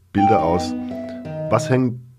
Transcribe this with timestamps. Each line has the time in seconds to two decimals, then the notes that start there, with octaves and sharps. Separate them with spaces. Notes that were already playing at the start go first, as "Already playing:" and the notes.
0.18 G5
0.39 D#4
0.56 B3
0.91 E5
1.25 D#3